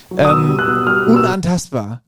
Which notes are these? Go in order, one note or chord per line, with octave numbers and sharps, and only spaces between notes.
F#3
D#6
B2 E6
G3
F#6
B2
G3 F6
B2
E6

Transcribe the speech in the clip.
ähm, unantastbar.